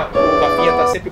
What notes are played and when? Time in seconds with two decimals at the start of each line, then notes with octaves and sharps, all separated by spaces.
0.15 E2 D4 C#5 D5
0.58 B3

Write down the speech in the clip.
o Rafinha tá sempre